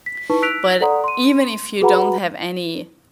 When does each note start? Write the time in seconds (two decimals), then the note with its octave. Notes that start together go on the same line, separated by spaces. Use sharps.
0.06 B6
0.30 D#4 E4 B4 A5 C#6
0.42 E6 F#6 B6 D7 F7
0.81 A4 D5 F#5 A#5 C6 D#6
1.04 C6 D#7
1.81 F#4 G#4 B4 F#5 A#5 B5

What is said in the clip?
But even if you don't have any